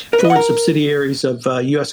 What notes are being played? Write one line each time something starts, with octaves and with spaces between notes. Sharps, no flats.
A#4
B4
D#5
F#5
A#4